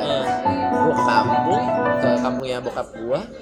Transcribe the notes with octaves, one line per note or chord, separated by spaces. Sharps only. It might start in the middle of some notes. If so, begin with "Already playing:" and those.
Already playing: B3 F#5
E5
B3
F#5
F#2 A5
F#5
B3
A5
B2 B5
A5
B2
F#5
B2 F#5
E5
B3
D5
B2 E5